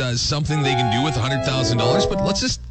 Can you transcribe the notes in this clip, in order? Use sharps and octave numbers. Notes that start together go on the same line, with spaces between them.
G#4 F#5
F#4 F5 G5 G#5
F2 E5 G#5
F#2 A2 E4
B2 E3 G#3 E4 G4
G3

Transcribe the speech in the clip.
uh, something they can do with $100,000 dollars, but let's just